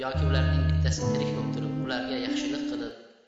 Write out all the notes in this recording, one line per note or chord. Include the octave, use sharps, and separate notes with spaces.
E2 D#3 D#4
A2 D3 B3 D#4
C4
D4